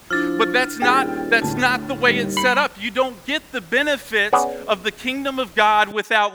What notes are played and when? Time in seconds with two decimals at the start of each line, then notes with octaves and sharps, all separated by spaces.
0.10 F3 D4 E4 F6 A6
0.82 D#1 G#4 G5
1.42 D2 A2 A5
2.07 D#2 G3
2.37 B5 B6 C#7 F#7
4.33 B3 C#4 G#4 D5 F#5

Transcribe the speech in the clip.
But that's not, that's not the way it's set up. You don't get the benefits of the kingdom of God without